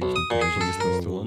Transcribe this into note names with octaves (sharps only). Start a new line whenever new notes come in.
B1
D#6
A#2
G#4
A4
A#4